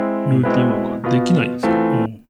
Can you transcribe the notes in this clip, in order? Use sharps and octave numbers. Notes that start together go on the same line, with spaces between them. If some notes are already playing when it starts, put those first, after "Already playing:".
Already playing: G#3 C4 E4
B2 G#3 C4 E4 B4
B2 B3 F4
E3 A3 C4 F4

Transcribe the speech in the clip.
ルーティンワークはできないんですよ、うん。